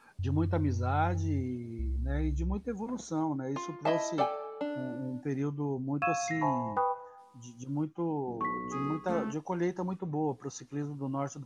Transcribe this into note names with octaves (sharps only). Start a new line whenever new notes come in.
F#2
C2
F4
E4 F4 D#5 E5 A5
A4 D5 G5 G#5
D4
F5 C#6 E6 G#6 D#7 E7
A#6 C7
C5 E5 G#5 A5 B5 C#6
B4 G5 B5 C#6 D#6 F#6
F#1
B1 C#6 B6
G#4
C#2 A3